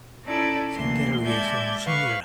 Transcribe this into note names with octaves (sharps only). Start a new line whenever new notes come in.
C#4 D#4 E4 A4 D5
D2 E3 A#3 C6
G#3 D5 E5 A5 G6 G#6
B4 F5 C#6